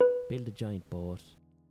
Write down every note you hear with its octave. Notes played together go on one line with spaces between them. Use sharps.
B4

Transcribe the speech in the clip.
build a giant boat,